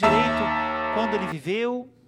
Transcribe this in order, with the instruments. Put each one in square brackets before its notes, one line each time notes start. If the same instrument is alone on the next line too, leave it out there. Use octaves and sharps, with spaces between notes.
[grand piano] D#2 E5 A5 E6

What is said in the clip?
direito quando ele viveu,